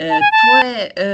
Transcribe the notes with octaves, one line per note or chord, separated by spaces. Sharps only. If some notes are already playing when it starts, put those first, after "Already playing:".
A5
G#5
A5